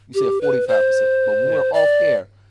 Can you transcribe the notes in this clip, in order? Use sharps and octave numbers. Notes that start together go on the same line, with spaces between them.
G4
B4
C5
D5